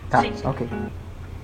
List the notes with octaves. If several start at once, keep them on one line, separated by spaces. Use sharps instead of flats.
A#2 G#3 C#4 G#4
A#2 G#3 F#4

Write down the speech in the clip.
Tá, sim, sim. ok.